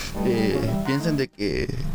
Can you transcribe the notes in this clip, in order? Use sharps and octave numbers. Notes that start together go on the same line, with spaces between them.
G3 A3 D#4 A4 B4
F#3 G3 G#4
C#4 F4 G#4
E3 G3 E5
F#5 A#5 C6 F#6
A3 D#4 E4